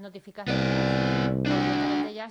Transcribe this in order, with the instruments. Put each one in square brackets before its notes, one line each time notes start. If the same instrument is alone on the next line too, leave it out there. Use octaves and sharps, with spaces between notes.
[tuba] C2 [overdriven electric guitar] B3 D5
[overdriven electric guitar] D4 F#4